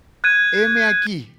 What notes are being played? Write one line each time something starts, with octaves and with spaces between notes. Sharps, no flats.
F#6 G#6 D#7